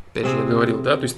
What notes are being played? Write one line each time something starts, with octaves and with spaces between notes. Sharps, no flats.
C3 C4 G#4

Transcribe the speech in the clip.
опять же, я говорил. Да? То есть